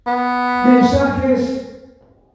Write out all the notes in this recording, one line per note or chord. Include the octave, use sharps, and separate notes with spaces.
B3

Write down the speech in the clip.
mensajes